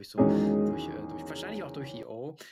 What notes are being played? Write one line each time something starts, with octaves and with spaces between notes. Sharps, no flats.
E2 D#3 F#3 G#3 C#4 G#4